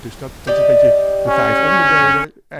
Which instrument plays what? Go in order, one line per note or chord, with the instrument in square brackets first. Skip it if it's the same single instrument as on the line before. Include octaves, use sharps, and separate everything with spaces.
[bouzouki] G4 D5 D#5
[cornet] C#4